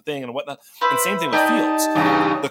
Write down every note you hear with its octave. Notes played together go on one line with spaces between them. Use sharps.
E4 B4 C5 B5
D#4 G4 D5 D#5 A5
E2 G2 C#3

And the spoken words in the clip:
thing and whatnot. And same thing with Fields. The